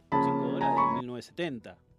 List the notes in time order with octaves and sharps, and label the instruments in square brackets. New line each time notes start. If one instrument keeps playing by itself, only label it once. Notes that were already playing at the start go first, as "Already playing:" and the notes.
[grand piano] C#3 F3 A#3 C#4 A5 B5
G#5 A#5
B5 C#6